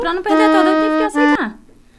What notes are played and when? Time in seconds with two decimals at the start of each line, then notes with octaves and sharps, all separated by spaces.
0.29 D#4
1.14 D4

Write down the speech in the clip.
Pra não perder todo, eu tive que aceitar.